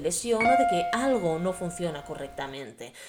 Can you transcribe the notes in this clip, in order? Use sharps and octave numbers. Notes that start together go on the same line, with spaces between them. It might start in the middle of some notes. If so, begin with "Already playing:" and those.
F5 C#7